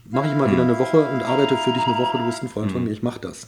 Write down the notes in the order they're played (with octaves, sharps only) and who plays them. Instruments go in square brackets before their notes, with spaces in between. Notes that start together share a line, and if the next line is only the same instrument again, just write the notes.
[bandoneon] E4 F5
[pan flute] A#5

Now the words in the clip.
Mache ich mal mhm. wieder eine Woche und arbeite für dich eine Woche, du bist ein Freund mhm. von mir, ich mache das.